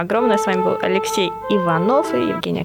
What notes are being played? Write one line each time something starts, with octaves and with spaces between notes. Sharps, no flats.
A4
A4
A4
C5
A4
E4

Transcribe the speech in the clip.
огромное. С вами был Алексей Иванов и Евгения